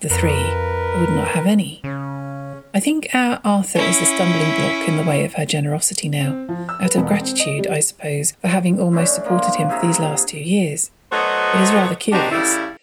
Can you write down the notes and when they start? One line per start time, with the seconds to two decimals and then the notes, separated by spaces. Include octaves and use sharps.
0.10 F2 A#4 B4
1.84 C#3 C#4
3.75 C#4 E4
6.20 C4
6.49 F3
6.69 E6
6.85 B4
6.98 E1
7.21 C4
7.40 D#5
7.58 G3
8.92 A2 D3 C#4 D4
9.26 F3 A#3
9.69 C3 E4 G#4 A#5
11.11 F#3 A3 B3 F#4 C5 D#5
12.12 C4 D4 D#4 F#4 G4
12.31 C#3 G3 A3 E4